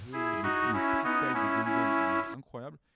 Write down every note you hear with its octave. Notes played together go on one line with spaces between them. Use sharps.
E4 G#4
D#4 F#4
C#4 E4
B3 D#4
C#4 E4
C#4 E4